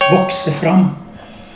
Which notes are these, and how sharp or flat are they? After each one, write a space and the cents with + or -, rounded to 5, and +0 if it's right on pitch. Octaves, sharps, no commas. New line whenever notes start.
C#5 +0 G5 -15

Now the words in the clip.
vokse fram.